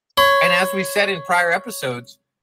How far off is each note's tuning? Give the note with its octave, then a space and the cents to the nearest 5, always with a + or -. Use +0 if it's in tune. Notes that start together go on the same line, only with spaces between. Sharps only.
C#5 +0 B5 +45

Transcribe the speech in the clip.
And as we said in prior episodes,